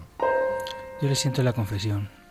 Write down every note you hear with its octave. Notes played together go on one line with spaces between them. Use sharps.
C5 A#5